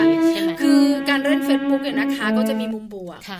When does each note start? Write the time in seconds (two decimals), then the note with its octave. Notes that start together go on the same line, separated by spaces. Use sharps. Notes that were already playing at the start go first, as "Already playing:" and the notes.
Already playing: E4
0.60 C#4
0.93 C#4
1.91 C#4
2.24 A3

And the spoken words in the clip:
ใช่ไหมคือการเล่น Facebook เนี่ยนะคะ ก็จะมีมุมบวก